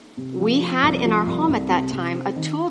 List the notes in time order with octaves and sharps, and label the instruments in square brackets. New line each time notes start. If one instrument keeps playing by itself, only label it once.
[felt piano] C3
F3
F3
C2
F3
C2
C2
C3
C3
C4
D#3